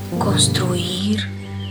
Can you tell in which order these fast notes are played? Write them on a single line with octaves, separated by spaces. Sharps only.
F3 A#3 B2 G2 D3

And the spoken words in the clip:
construir